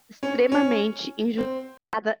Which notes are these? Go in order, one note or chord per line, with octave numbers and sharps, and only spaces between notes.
C#4
C#4
C4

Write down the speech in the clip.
extremamente injustiçada.